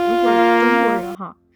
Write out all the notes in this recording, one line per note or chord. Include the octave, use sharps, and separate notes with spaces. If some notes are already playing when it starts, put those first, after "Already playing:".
Already playing: F4
A#3